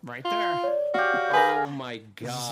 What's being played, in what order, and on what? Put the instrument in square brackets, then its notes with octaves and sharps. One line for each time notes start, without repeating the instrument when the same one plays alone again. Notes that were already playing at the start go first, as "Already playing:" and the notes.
[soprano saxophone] F4
[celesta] C#5 D5
[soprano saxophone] F#4 [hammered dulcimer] G4 F5
[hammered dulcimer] G#4 A#4 [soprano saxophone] B4 [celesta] G#5 A#6